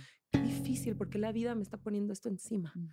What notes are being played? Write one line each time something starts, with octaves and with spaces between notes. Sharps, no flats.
F1 G#2 C#4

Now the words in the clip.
Qué difícil, porque la vida me está poniendo esto encima,